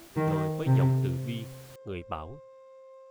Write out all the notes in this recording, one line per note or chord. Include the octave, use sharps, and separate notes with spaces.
D#3
C3